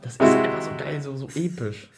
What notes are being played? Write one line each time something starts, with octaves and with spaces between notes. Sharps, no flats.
C3 G#3 E4 F#4